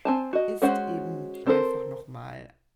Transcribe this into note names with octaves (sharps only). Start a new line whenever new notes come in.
C4 G#5 A5
F#4 D#5
G#3 C#4 F#4 C5 F#5
C4 A4 A#4 C5